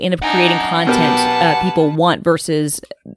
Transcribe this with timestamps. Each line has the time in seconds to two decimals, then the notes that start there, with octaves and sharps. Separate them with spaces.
0.22 D4 D#4 F#5 G#5
0.87 B2 G4 A#4 B4 A5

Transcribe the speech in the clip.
end up creating content uh, people want versus